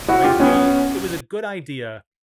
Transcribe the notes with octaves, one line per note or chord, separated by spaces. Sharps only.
E4 F#4
F4 G4
B3 C#4